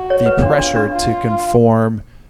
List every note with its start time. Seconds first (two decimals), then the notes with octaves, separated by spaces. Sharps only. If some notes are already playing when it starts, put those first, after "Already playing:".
Already playing: F#4
0.10 C#5
0.26 B4
0.42 D4 F4
0.59 D4
0.76 D4
0.92 F4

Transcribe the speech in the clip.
the pressure to conform